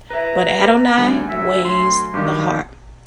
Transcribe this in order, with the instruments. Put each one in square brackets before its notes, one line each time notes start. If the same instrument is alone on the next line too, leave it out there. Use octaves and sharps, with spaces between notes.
[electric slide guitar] B4 E5 [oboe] A#5
[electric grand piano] D2 [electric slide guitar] D3 D#3 G3
[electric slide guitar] F#3 [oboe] E5
[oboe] C6
[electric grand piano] G2 D#3 [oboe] G4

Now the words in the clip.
but Adonai weighs the heart.